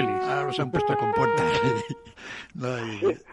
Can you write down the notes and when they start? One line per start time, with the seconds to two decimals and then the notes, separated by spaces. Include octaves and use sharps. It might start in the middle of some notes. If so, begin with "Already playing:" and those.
Already playing: F#4
0.74 G#4
1.13 A#4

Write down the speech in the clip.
ahora los han puesto con puertas. no hay...